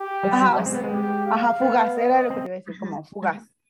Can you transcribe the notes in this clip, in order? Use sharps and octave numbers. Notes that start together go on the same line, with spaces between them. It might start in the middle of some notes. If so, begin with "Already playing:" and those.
Already playing: G4
G3
G#3
C4
B3
G#3
G4
F5
B3
D#5
C4